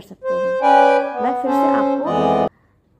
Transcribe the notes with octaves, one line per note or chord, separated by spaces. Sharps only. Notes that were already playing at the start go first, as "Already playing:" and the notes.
C5
C#4 B4 D5 G5 G#5
B3
C#4 A4 C5
F2 E3 G#3 B3 D5 D#5